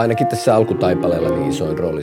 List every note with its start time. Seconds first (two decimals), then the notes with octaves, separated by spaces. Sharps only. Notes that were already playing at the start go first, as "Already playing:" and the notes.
Already playing: A#2 F5
0.14 F4
0.36 F4
0.57 C3 F#4
0.68 C#3
0.78 D#3 C#4
0.89 F3
1.00 D#3 C5
1.11 A#2
1.21 A#2 C#4
1.33 C#3
1.43 D#3 A#4
1.64 F3 A#4